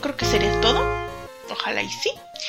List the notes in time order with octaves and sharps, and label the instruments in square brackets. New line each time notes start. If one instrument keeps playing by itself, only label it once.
[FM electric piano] A1 D6 [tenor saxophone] F4 [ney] G#4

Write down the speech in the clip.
Creo que sería todo. Ojalá y sí.